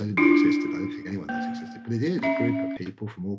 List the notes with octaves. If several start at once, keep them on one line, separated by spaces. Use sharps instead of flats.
D4 E4 F4
A#3
C#4 E5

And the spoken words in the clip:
I didn't know existed. I don't think anyone knows existed, but it is a group of people from all